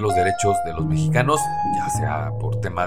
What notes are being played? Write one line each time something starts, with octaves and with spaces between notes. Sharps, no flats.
F5
D#3
G#5
A2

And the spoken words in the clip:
los derechos de los mexicanos, ya sea por tema